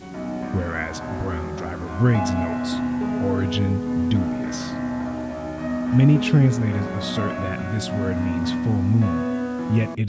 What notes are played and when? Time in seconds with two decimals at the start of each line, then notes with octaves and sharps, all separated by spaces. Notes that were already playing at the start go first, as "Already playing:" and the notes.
Already playing: C#3 F#3 F#5
0.14 B1
0.43 A#1
0.72 G#2
1.01 E1
1.29 E1
1.58 G#1
1.87 G#2
2.14 B2 E5 G#5
2.43 F#1
2.72 B2
3.01 G#3
3.30 B3
3.57 G#3
3.86 B2
4.15 B1
4.43 F#1
4.72 B2
5.00 B1
5.29 B1
5.58 E2 D#5
5.86 E2
6.15 G#3
6.44 F#1
6.72 F#3 C#5
6.87 C#5
7.01 B1 D#5
7.15 C#5 E5
7.30 F#3 C#5
7.59 F#3
7.87 E2 D#5
8.16 E2
8.44 E2
8.72 E2
9.01 B3 C#5 E5
9.31 B3
9.59 E3